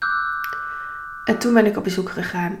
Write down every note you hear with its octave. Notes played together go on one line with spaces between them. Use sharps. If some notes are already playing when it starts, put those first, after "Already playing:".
D6 E6 F#6 G6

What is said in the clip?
En toen ben ik op bezoek gegaan.